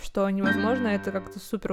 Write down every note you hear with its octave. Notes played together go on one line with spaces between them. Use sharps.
G2 G6 A#6